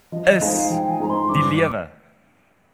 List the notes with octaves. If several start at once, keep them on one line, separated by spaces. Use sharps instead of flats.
F3 D#5
G#3 D#4 G#4 C5 F5
F3 G5
G#5
G#3 D#4 G#4 C5 A#5
C6
G2 D6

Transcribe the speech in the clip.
is die lewe.